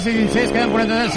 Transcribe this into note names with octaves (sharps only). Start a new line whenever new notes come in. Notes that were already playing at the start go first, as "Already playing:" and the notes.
C#2